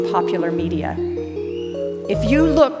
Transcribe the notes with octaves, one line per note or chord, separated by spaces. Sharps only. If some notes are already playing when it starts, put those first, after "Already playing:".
Already playing: F3 F4 G#4 A#4
F4
D#4
F2 F3
F4
A#4
G#4
C#5
C#5
A#1 G#2 D#3 D#5
C#5
A#4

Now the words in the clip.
popular media. If you look